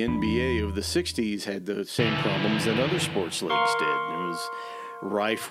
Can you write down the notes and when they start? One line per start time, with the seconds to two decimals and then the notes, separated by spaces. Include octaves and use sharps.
0.08 E2 E3 D4 B5
1.99 D3 E3
3.50 A#4 F5 C6 C#6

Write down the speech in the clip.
NBA of the 60s had the same problems that other sports leagues did. It was rife